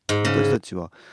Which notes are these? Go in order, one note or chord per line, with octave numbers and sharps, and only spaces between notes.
G#2
C#3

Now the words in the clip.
私たちは